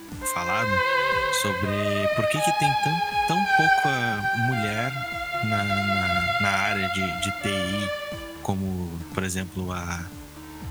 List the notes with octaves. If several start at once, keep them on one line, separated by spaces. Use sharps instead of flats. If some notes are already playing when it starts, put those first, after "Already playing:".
C5
D#5
G#5
G#5
G5
G5
G5
F5
D5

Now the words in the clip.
falado sobre por que que tem tão, tão pouca mulher na, na, na área de, de TI como, por exemplo, a